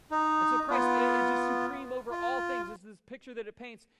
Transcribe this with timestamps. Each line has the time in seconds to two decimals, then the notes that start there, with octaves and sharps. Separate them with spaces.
0.11 D#4
0.70 B3 F4
2.11 F4